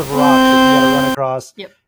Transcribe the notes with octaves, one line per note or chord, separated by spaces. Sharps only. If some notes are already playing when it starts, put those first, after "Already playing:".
C4 G6